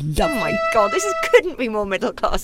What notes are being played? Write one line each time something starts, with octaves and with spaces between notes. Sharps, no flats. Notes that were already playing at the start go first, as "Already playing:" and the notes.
E5
E5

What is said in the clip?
Oh my god, this is, couldn't be more middle class.